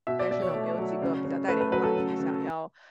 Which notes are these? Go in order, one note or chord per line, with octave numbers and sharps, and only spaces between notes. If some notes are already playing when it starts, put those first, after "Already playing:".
B2 E5
D5
B2 D5
C#5
A3
F#3
C#3
C#3
A3 B4
B4
F#3 B4
A4
C#3
C#3